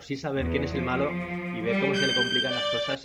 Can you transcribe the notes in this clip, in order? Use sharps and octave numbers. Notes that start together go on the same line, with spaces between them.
E2
F3
G3
G6
D5